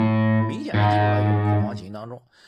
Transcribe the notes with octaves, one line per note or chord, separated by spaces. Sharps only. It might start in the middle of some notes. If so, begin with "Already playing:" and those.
Already playing: A2
G#2